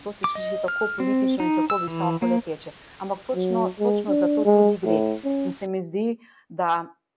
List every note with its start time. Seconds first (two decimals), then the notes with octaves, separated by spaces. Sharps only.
0.24 D6
0.35 D#5
0.68 F6
1.00 C4
1.40 D#4
1.70 E6
1.88 E3
2.22 A#3
3.35 F#3
3.79 G#3
4.08 D4
4.45 G#3
4.85 A2
5.24 C#4